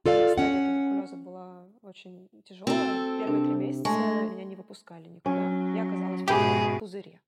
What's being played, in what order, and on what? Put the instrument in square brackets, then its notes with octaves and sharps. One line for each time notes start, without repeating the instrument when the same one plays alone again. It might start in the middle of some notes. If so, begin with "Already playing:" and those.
[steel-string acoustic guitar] F4 A4 D5 F5
C#4 F#5
[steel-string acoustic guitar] C4 A4 [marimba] F#4
[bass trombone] C3 [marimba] D4 A#4
[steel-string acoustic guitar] G#3 [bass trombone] A3 [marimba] G#5 A5 C#6
[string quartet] F#3 [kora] C#4
[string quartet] G#2 B2 [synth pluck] G4 [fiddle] G#4 [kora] B4 E5